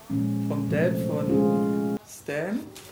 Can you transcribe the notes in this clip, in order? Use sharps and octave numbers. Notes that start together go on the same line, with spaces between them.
A#2 F3 G#3 C#4
C3 F3 A3
G#3 C#4 F4 G#4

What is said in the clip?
Vom Dad von Stan,